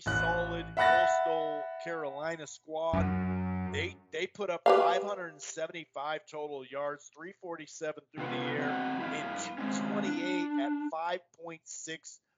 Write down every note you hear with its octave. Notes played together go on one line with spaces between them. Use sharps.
A1 F#6
E5 F#5 B5 F#6 A6 A#6
F#2
G4 B4 F5
C3 B3 F4 B4
E2 C4 D#5 F#5
G2 E4 F5
G#3 C4 C#4
D4